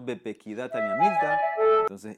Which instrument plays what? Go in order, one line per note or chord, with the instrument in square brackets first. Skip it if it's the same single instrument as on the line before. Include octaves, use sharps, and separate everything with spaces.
[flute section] E5
G#5
D5
E5
A4